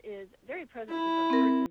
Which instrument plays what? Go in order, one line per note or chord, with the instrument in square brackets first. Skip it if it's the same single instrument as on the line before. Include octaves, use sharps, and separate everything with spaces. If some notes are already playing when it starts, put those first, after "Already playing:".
[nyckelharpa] E4
[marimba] C4 A#4